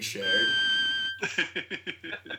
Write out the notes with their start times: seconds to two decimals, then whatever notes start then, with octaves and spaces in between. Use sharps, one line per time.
0.24 G6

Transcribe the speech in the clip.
shared.